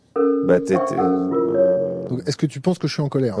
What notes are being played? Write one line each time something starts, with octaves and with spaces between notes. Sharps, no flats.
C#4 A4 A#4
D4 C5 E5 G5 C#6
C#4 A4 A#4 F#5
E4 F4 A#4
C#5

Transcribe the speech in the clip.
Bah, t'es. t'es, euh, Donc, est-ce que tu penses que je suis en colère?